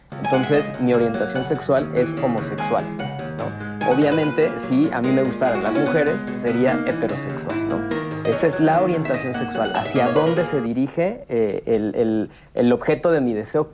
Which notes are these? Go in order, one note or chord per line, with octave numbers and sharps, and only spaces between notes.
C#2
G#5
G#3 F#5
E5
C#3 D#5
C#2
A#3
F#3
C#3 F#5
F#2
D#2
E3
C#3
D#2
G#3 G#5
E3
C#3 F#5
D#2
G#2
G#3
D#3 G#5
F#5
G#2 D#5
B4
A#2 B4
A#3
F#3
A#2
G#3 A#4
A#2
G#3 G#4
F#4
A#2 E4
C#4
C#2 B3
G#3
B2
C#2 B3
A#3 D#4
E3
C#3
D#2
G#2 E4
A#3
D#3 A#4
G#2
D#5
E2 C#5
F#3
D#3
E2
E5
G#2 D#5
A#3 F#5
F#3 F#5
F#5
G#2 E5
E5
A#3 D#5
C#5
A#2 B4
A#4
A#3 G#4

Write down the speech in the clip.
Entonces, mi orientación sexual es homosexual, ¿no? Obviamente, si a mí me gustaran las mujeres, sería heterosexual, ¿no? Esa es la orientación sexual, hacia dónde se dirige eh, el, objeto de mi deseo,